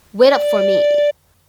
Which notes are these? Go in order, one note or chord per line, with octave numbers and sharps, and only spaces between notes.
D5